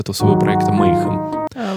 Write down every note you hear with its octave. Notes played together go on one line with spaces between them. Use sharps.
G#2 D#3 F#3 F#4
F#4
F4
D#4
D#4